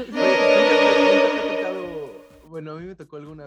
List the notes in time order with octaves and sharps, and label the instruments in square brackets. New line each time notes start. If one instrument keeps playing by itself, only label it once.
[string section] D4 A#4 B4 C#5 D#5